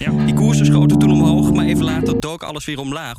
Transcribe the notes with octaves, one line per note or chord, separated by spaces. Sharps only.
D2
D3
D3
D2
F3
F3
G#1
A#3